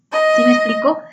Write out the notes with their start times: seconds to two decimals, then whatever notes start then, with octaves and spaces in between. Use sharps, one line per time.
0.12 D#5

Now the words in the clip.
¿Sí me explico?